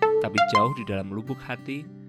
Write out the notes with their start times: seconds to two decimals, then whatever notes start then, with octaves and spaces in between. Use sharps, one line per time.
0.02 A4
0.38 F5
0.55 C6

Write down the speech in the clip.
tapi jauh di dalam lubuk hati,